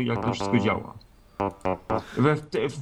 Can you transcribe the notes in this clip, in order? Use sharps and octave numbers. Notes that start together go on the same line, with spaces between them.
G2
A2
G2
G2
G2
F#2
F#2 A2